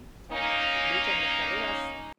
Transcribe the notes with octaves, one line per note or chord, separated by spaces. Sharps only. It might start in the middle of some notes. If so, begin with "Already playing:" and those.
A#3 C#4 D#4